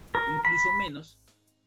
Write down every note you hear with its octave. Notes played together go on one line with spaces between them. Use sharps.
A#4
B5